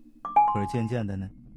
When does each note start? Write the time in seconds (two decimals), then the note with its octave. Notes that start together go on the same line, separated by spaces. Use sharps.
0.25 D6
0.36 G#5
0.48 C6